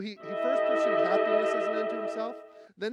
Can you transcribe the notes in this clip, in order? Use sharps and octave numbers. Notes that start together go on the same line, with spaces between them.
E4 G4 A4 D#5 E5